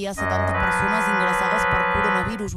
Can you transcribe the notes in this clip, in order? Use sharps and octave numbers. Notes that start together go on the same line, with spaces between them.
F#2 D#5
F3 F#3 B4